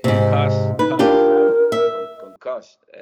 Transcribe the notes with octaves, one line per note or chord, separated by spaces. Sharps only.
G#2 C3
D#4 B4
D4 F4 G4 A#4
E5